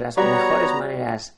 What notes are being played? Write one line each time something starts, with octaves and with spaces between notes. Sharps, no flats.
G3 B3 F#4 C#5 A#5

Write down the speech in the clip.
las mejores maneras